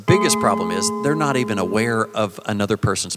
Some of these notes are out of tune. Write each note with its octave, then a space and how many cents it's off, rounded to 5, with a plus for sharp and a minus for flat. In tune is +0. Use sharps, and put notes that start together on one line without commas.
A3 +0 G#4 +0 C6 -35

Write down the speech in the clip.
biggest problem is, they're not even aware of another person's